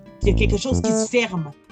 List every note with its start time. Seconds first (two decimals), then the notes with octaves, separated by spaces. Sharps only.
0.23 A1
0.71 F2
0.84 A3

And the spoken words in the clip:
il y a quelque chose qui se ferme